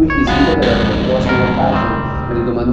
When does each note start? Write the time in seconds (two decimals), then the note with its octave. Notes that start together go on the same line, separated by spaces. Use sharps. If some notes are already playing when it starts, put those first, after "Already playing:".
0.10 C#5
0.27 F#3 G#3 B3 F#4 F5
0.62 F2 G#2
1.26 B2 A#4
1.72 D#3 G3 C4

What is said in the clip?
whiskycito, pero de repente voy a hacer un old fashion, me estoy tomando